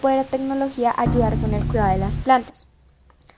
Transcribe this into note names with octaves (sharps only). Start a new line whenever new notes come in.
D#1 G#1 A#2 D3